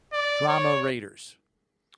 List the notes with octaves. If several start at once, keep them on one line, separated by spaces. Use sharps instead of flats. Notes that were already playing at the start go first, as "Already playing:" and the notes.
D5
C#5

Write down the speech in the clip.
drama, Raiders.